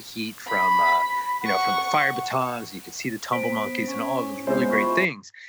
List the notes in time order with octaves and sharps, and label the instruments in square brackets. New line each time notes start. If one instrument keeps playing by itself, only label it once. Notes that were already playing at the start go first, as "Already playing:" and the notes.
[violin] B5
F#5 C#6
[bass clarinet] B3 [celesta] C5 B6 D7
[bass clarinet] C#4
[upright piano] G#3 E4 C5 [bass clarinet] B3
[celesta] F4 B5 C#6